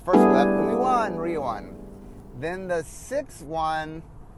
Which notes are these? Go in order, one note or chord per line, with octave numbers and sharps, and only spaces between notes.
G3 A3 B3 D4 E4 G#4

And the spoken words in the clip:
first step, and we won. Maria won. Then the sixth one,